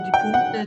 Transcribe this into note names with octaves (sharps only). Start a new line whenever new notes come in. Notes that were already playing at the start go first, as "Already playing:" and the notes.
Already playing: F#5
G5
F#5